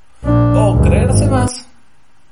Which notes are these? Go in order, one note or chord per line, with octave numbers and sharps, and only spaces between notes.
A#1 D4
C#2 F#2
G#1